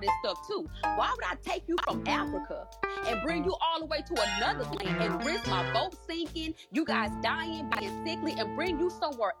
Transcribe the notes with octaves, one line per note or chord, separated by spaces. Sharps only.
A5 C6
D#4 G#5
A2 E3
D4 A5
G4
G4
E5
F3
F5 G#5 A#5 F6 F#6 A#6
D3
E3 F3 F5
A#3 G#6 D7
C3 B4 G#6
A2 A3 A4